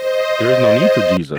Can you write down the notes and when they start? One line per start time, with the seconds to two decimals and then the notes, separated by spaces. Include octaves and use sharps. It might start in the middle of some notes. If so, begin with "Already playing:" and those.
Already playing: C5 D#5
0.44 C5 D#5